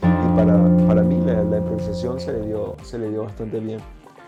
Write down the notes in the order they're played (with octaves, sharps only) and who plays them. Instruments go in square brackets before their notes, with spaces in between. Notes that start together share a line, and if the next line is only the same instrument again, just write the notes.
[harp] F2 F3 C4 D4 D#4